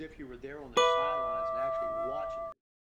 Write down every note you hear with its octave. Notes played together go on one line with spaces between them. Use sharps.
B4 E5 D6